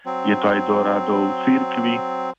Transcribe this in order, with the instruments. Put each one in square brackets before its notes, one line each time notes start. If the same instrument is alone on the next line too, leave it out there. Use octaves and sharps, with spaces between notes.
[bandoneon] F#3 C4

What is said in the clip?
Je to aj do radov církvy. E,